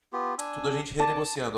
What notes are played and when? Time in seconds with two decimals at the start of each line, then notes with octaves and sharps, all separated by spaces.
0.13 B3 F4 G4
0.38 D4 G#5 E6
1.00 D5 A5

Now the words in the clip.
tudo a gente renegociando.